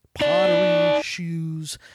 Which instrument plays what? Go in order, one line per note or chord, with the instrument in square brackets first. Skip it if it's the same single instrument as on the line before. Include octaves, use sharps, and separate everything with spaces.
[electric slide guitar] D#4 D5